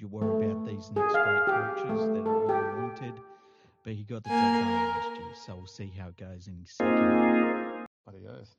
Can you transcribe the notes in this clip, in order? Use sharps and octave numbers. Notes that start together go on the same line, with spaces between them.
A3
G#4
F5
G4
A3
A4
G4
A#3 G#5
A#4
A#3 C4 D#4 F4 G#4